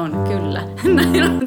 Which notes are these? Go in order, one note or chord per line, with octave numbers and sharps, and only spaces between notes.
G2
F2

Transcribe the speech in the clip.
on, kyllä. Näin on,